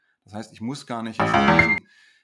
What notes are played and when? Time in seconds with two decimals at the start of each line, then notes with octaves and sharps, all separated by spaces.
1.20 A1
1.34 C#2
1.48 E2
1.59 C7